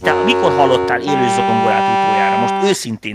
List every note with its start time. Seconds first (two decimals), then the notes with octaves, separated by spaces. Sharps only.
0.03 F#2
1.07 G3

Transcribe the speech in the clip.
Te mikor hallottál élő zongorát utoljára? Most őszintén.